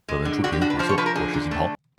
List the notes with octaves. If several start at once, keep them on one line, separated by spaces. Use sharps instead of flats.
G#3
D3
D3 F#4
G4
D3 F#4
B4
F3 C5
C#5
F3 B4
A#4
D3 G#4
D3
A3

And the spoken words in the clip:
本文出品虎嗅，我是金涛。